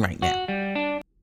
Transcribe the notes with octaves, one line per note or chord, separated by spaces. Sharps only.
F#4
G3
D4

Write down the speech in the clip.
right now.